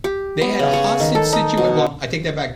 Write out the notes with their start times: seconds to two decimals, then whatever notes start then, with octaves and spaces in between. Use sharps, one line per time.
0.04 G4
0.41 B3
0.59 C#3
0.73 C#5
1.00 D#3
1.15 A4
1.33 D#4
1.57 B2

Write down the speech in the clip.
They had a hostage situation. Well, I take that back.